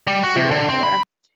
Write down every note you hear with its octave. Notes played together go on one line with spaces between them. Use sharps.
G3
F#4
C3
D3
C4
B5